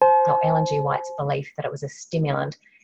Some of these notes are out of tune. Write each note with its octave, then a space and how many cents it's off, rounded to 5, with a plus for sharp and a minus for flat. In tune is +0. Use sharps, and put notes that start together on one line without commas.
C5 +0 A5 -45